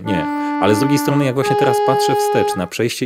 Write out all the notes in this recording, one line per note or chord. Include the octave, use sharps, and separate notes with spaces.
D4
G#4